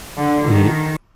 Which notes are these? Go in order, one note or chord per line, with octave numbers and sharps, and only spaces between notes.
D3
D#3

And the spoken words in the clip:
Et,